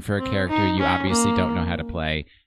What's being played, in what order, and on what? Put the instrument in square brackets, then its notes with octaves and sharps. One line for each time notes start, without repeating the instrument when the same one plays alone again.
[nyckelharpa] C4
D#4
C#4
A#3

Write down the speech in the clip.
for a character you obviously don't know how to play?"